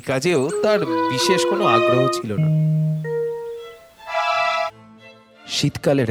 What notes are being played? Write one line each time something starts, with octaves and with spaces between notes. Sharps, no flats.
G#4
E4 B4
F4
D#5
D#3
A#4
E5 F5 G#5 B5 D6 E6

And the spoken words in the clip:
কাজেও তার বিশেষ কোনো আগ্রহ ছিল না। শীতকালের